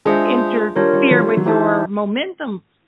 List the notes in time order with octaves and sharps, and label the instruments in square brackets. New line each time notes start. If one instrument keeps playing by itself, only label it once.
[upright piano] G#3 [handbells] D4 F4 G#4 C5 E5
[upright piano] G3 [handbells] D4 F4 A#4 C#5
[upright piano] G3
F#3
G3
A3
F#3
[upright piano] E3 [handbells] D#4 G4 C5 E5 A5